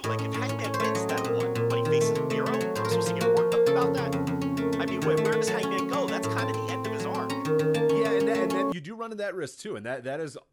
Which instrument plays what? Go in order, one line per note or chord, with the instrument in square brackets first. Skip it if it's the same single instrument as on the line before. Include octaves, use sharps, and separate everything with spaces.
[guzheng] A2 D#5
C#4
A2
C#4
C#4
C5
A3 C#5
F#3 D#5
C4
D#5
A#2
F#3
A#2
C4
D#3
A3
C3
A3 D#5
A3
C#5
F#3
A2 C5
A#4
F3 C5
F3
A#3 F#4
F3
A#3
C#3 A4
F2
C#3
F2
F2
C#4
A3 A#4
A3
A3
D#3 C#5
A3
F#5
A3
F#3 A5
C#4
C#4
F#3
A3
A2
C4 A5
C4
C4
A3
F#3
C4
C#4 A#5
D#3
D#3
A#3 A5
C#4
A#3
C#4
A3
C#4